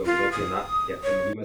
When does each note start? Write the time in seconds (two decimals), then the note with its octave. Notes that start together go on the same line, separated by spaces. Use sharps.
0.06 F4
0.32 D#6
1.03 C#5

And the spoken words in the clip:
Europie na, jak to mówimy,